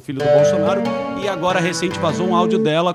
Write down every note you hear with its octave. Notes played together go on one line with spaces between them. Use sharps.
D3
G2
A#3
C#4
C#4
E3
G2
A3